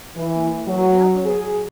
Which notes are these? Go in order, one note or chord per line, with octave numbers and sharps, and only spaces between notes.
E3
F#3
G#4